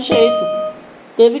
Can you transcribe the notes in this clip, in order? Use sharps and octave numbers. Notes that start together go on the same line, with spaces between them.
D#5